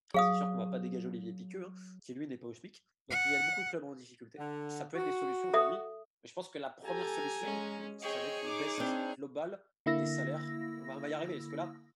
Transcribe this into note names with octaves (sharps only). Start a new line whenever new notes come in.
F#3 G#4 F5 D#6
F#5
D3 F#5
F#4
A4 E5 D#6
G4 A4 G#5 A#5
G#3 C#4
C4 G#4 C#5 D#5 G5 C#6
D#4 D6
C4 D4
D3 A#3 E4 E6 A#6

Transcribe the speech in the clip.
Hein, c'est sûr qu'on ne va pas dégager Olivier Piqueux, hein, qui lui n'est pas au SMIC. Donc il y a beaucoup de clubs en difficulté. Ça peut être des solutions aujourd'hui. Mais je pense que la première solution, ça va être une baisse globale des salaires. On va, on va y arriver. Parce que là,